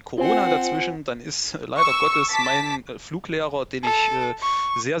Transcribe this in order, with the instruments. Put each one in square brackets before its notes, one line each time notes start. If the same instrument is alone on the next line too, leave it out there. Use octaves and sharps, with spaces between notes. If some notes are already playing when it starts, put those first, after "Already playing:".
[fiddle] C4 F#5 [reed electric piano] F4 C5 G#5
[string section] C#6 E6
A5 D6 B6
[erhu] A4
C#6